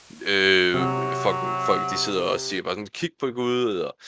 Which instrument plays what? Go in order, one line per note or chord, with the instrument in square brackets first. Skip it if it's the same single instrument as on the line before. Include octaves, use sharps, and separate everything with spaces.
[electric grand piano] C3 [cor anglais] F#3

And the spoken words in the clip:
øh, folk, folk, de sidder og siger bare sådan, kig på Gud, eller